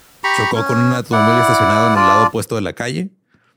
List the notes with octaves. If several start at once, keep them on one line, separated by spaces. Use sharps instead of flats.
G4 A#5 B5 C#6
C#4
E4 D5 F#5
D4 F4 D5 A5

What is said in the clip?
Chocó con un automóvil estacionado en el lado opuesto de la calle.